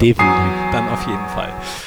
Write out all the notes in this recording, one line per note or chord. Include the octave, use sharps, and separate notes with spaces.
E2 F#3 G#5 A#5 D#6 C7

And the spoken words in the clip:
Definitiv. Dann auf jeden Fall.